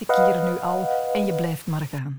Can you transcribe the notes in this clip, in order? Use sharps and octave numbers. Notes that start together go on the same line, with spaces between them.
B4 D#5 F5 F#5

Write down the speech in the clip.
ik hier nu al en je blijft maar gaan.